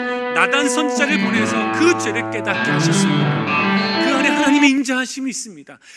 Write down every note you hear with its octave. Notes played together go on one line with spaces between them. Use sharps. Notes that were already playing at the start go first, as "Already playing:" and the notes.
Already playing: B3
A3
G3
B2
A2
A2
B2
D3
E3
G3
D3
B2
A2
D3
G3
A3
E4
E4
D4
D4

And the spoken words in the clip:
나단 선지자를 보내서 그 죄를 깨닫게 하셨습니다. 그 안에 하나님의 인자하심이 있습니다.